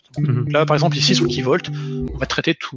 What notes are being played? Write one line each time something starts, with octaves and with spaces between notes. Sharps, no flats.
D3
D3
D3
B3
G4
D3